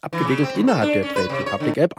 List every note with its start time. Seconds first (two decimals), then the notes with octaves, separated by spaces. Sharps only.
0.13 E3
0.25 C#3
0.43 C4
0.55 D#2
0.67 A4
0.82 D4
1.03 C#4
1.16 B4
1.29 C3
1.46 C#5
1.60 D3